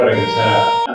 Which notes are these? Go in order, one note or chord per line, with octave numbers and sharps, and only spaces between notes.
A#4